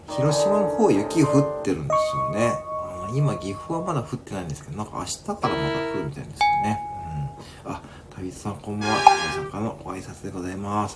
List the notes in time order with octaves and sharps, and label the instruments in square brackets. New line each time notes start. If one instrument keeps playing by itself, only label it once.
[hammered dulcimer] D#3 D5 A#5
D3 E3 C#4 D#4
A2 C3 G4 D#5
D4 C6
[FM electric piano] D#5 C#6
[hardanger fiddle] E4 [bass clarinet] A#4
[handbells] G#5
[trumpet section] A#3 F4 G#5 [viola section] G4